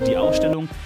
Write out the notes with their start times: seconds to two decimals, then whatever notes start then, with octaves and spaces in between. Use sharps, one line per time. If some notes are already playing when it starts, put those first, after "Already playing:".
Already playing: C4 A#4 C5
0.22 D#4 D#5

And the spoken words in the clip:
Die Ausstellung